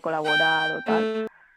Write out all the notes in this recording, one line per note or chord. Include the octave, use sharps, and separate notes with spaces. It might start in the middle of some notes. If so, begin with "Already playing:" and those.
G5
A3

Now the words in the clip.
colaborar o tal.